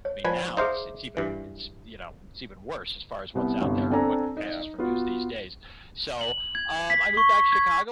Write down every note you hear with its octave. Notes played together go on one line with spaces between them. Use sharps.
C#5
F3 B4 D5 G#5
D#4 G#4 C5 E5 F5
G2 E3
C2 B3
G1 C2
C4 D4 A4 D5 G#5 A#5
D#4
B3 F4 F#4
F#7
G#6
B6
C#6
G#6